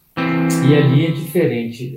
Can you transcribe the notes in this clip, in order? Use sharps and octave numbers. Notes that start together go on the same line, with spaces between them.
E3 C4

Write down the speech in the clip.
e ali é diferente.